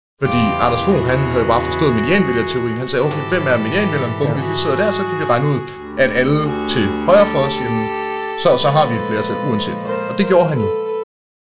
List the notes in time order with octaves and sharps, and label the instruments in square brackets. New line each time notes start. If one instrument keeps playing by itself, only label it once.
[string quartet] E2 C#3 E3 G#3 F4 G4
F#4 G#4
G#2 E3 G3 G4 A4
F#4 G#4
D2 D3 G3
F#4 G#4
G4 A4
A#2 F3 G#3 A4 B4
A#4 C5
A#4 C5
A4 B4